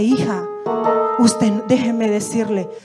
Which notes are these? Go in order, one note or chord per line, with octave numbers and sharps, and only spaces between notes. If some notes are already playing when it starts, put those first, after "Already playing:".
G#4
A3 A#3 F#5
A4 A#4 D#5 F5